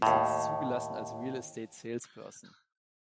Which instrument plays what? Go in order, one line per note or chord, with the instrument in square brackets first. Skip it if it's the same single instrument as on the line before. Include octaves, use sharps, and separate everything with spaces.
[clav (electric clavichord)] D#2 A2